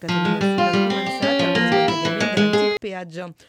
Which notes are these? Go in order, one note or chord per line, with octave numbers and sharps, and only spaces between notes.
F3
G#3
G3
F4
G3
C4
G4
C#4
F3
A#3
G4
E4
E3
G#3
G#3
G#4